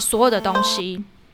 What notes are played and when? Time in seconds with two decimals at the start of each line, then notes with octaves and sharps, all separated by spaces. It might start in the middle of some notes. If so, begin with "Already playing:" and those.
0.14 A3
0.55 C5